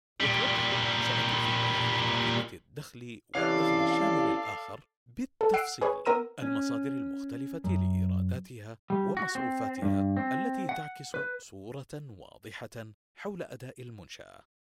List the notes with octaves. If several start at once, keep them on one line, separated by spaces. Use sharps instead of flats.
A#2 G3
C3 E3 C#4 A4 D5 F5
A4
F#5 E6 C7 D7
G#4 B4 C#5
B3 A#4 A#5 E6 D#7
C#4
F#2
G3
F#4
C4
G2
C4
F#5
B4